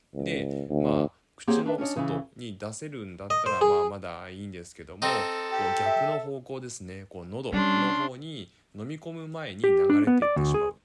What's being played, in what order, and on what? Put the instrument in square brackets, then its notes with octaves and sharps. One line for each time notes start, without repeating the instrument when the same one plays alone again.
[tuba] C#2
D2
[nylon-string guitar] A#3 C4 G4 G#4 C#5 F#5
D4 B4 E5
C#4 D4 C#5 D#5
C#3 E3
[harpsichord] D#5
C5
G#4
[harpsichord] C4 D#4 [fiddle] A4
[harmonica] G4
[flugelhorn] E5
[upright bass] G3 [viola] C#4 C6 [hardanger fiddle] D4
[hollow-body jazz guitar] G4
D4
B3
D5
D2
G#4